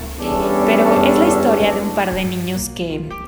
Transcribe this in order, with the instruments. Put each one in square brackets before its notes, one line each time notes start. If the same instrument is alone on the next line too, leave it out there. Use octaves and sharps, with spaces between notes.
[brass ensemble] E2 G3 B3 C#4 D4 A4